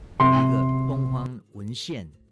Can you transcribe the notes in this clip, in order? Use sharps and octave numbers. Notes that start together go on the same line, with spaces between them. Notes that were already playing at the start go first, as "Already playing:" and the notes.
C3 C6